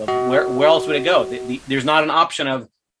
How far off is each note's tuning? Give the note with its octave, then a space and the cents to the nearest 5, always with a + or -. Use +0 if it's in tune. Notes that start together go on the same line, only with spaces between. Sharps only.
F#4 +25 D#5 +25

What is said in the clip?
Of where where else would it go? The, the, there's not an option of